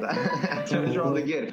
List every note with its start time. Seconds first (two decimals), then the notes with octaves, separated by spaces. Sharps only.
0.16 B4
0.30 B5
0.57 D5
0.71 D3
0.87 B2
1.04 C#3